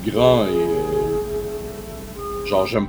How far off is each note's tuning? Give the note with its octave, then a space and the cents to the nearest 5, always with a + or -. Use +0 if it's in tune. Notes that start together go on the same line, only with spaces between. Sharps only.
G#4 +15
G#4 -30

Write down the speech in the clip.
grand et. euh, genre, j'aime